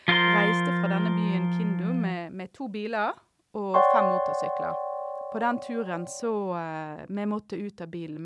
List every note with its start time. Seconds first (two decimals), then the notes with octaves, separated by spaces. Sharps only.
0.08 F3 F4 A#4 C5 C6
3.74 C#5 D5 F#5 G5 C6 C#6